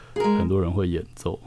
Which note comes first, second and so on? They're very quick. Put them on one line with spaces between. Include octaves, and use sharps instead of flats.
G#4 A#4 G#3